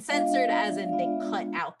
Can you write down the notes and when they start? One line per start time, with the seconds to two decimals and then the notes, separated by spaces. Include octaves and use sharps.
0.08 G#3 B3 D4 F4 D#5 F5
0.50 D5 E5
0.83 F5
0.92 G#3 B3 D4 F4 D5 E5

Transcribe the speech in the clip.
censored as in they cut out